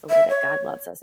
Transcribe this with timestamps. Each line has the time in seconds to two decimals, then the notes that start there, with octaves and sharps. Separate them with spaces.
0.10 E5
0.29 C#5